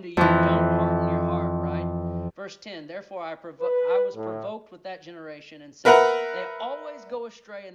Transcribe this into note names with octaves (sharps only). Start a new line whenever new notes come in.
F2 E3
B4
A2
A#4 B4 E5 F#5 A#5